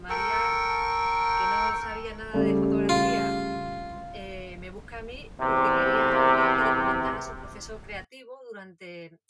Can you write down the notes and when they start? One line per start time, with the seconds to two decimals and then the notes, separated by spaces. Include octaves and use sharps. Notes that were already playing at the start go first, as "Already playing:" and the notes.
0.10 A4 A#4 G5 C#6
2.33 C#3 G3 A3
2.89 F4
5.41 E2 C3